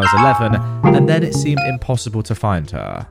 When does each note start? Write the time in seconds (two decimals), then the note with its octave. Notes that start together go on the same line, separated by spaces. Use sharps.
0.02 A#5 C6 E6 F6 G6
0.17 G#5 C#6 E6
0.51 A#2
0.84 D3 F#3 G#3 F4 G4 A#4
1.35 C#3
1.57 F5 D#7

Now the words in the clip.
was 11, and then it seemed impossible to find her.